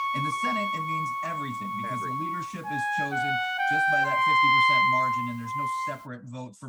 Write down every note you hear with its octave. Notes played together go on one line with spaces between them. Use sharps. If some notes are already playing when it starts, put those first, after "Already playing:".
Already playing: C#6
C#6
C#6
C#6
G#5
F#5
G5
C6
C6